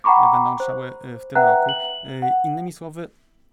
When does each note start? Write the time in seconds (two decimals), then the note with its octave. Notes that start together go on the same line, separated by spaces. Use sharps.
0.04 F#5 G5 A#5 B5 C#6 D6
0.60 C5
1.35 B4 E5 F#5 G5 A#5 F#6
1.69 F#7
2.22 F#5